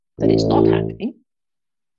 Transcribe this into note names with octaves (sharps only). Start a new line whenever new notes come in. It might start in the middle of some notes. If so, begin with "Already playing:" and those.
A1